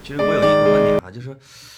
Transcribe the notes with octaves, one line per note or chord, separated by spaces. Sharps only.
G#3 D5
D#3 D5
G#3